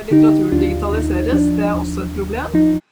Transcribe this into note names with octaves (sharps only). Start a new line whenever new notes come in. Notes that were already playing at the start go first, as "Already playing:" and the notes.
D3 D#4 G4
D#2 D4 F4
D#2 D#4
F3 D4
D#2
D#2
F3 D#4